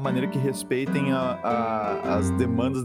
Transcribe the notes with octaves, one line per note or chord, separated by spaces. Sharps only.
F#3 G3 A3 D4 E4
E3 F#3 G#3 C4 G#4 B4
E4 C5
A2 A3 A4 F#5 G5
E4 G4
F#2 C#3 C4 F4